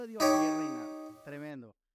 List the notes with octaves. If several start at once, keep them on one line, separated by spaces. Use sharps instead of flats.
D#4 G4 C#5